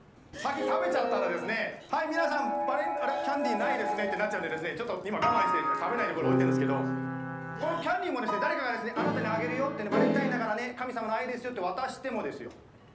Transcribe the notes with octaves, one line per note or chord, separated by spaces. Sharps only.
G#4 C5 C#6
B3 A#4 E6
E4 D5 F#5 G#5
C#4 D#4 G#4 A#5 D#6
C3 E3 C4
D#5 B5 D#6
A2 E3 F#3 D#4
E3 G#3 A3 B3 C4 D4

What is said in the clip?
先食べちゃったらですねはい皆さんバレンあれキャンディーないですねってなっちゃうんでですねちょっと今我慢して食べないでこれ置いてるんですけどこのキャンディーもですね誰かがですねあなたにあげるよってねバレンタインだからね神様の愛ですよって渡してもですよ。